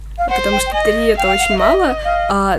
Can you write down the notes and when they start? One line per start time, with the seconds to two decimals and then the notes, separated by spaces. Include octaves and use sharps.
0.18 F5
0.29 C5 F#5
0.52 G5
0.66 G5
0.73 D#5 G#5
1.17 F5 G5
1.27 G5
1.39 F#5
1.50 E5
1.60 D#5 E5
2.05 F5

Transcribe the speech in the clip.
потому что три это очень мало. А,